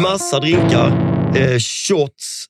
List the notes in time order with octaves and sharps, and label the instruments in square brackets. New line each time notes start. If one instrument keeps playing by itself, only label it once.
[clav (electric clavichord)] F4
[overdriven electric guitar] F2 C#3 [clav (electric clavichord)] A2 E3